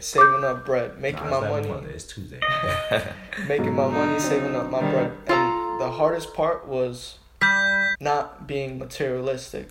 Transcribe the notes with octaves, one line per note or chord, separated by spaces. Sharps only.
D6 G6
D#5
G#2 B2 F#3
D3 D#4
F#3 C4
D3 D#3 G3
F4 A4 A#5
G3 G6 B6